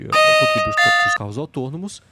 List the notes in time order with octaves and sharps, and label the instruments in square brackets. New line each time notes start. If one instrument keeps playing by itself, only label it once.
[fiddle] D#5 [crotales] D#6
[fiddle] F5 [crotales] A6